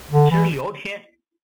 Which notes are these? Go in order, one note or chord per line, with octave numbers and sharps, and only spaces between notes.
D3
E3